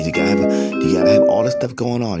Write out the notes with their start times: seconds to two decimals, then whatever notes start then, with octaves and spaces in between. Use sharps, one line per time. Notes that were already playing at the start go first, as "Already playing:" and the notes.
Already playing: D#5
0.14 G#3 C#4 F4 G#4 B4
0.42 D#5
0.72 C4 E4 G4
1.01 D5